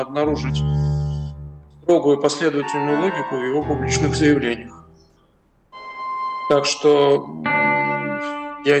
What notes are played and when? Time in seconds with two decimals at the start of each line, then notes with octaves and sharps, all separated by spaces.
0.24 D2
2.62 F#4 A5 A#5
2.88 A3 D4 E4 E5 C#6 F#6
3.08 C5 A#5
3.61 D#2 B2 E3 G4 G#4 F#5
5.74 C6
7.46 D4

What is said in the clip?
обнаружить строгую последовательную логику в его публичных заявлениях. Так что я